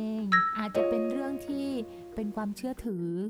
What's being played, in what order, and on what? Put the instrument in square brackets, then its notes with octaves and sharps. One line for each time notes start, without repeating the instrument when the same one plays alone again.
[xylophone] E6 G#6 A#6
[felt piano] F4 C#5 D#5